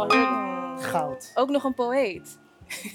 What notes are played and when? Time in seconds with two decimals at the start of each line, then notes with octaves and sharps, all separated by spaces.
0.10 C4 D#6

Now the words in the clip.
Oh, heerlijk. Goud. Ook nog een poëet.